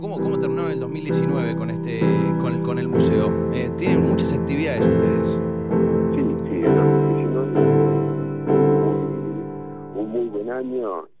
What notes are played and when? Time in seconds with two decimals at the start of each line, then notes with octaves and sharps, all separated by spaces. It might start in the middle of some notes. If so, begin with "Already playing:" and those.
Already playing: E3
0.16 C3 E3 G3
1.08 C3 E3 G3
2.01 C3 E3 G3
2.93 F2 C3 E3 A3 C4
3.85 F2 C3 E3 A3 C4
4.77 F2 C3 E3 A3 C4
5.71 F2 C3 E3 A3 C4
6.63 D3 G3 C4 E4 A4
7.55 D3 G3 C4 E4 A4
8.47 D3 G3 C4 E4 A4